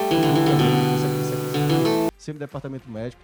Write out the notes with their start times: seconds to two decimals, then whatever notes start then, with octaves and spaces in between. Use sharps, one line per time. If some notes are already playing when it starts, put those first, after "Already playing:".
Already playing: G3 A3
0.11 E3
0.23 D3
0.35 E3
0.46 D3
0.59 B2
1.54 D3
1.69 E3
1.85 A3